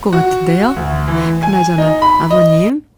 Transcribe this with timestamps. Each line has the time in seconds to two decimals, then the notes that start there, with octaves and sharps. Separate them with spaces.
0.13 F#4
0.76 D2
1.08 E3
1.43 G#5
1.78 D#4
2.02 B5
2.31 D#5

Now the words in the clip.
것 같은데요? 그나저나 아버님,